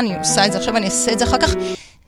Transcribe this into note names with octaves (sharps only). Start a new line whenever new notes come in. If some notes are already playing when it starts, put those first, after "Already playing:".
D#3
B3
E4
E4
B3
G3
E4
F#3